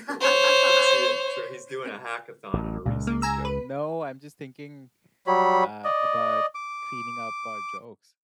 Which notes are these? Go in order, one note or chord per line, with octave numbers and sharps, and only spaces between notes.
C5 C#5
A1
C#2 A#2
A#3
G#5 A#5 E6
B4
F#3 G3 C#5 B5
D5 D#5
D6